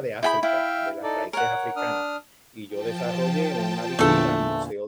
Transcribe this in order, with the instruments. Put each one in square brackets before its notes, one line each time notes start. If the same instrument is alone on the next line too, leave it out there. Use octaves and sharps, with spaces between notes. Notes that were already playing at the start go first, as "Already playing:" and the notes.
[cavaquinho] E4 G5 B5 [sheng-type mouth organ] G#4 G6
[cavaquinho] E4 [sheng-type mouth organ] E5 F5 G5
[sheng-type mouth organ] D#4 A4 D5
[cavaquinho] A#4 F#5 [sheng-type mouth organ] C#5
[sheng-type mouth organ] D4 D#6 F6
[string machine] F3 G5 A5
[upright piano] E2 A#2 D3 [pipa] A3 A4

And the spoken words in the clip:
de África, de las raíces africanas, y yo desarrollé una visita al Museo